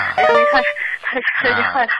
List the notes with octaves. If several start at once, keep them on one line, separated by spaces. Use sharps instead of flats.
F#5
D#5
A#4
D5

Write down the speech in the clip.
哎呀，你太太太厉害了。